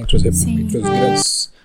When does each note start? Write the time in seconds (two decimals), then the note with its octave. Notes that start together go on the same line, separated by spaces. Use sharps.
0.14 F2 D3
0.84 D3 G3 G4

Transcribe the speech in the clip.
entre os, entre os grandes.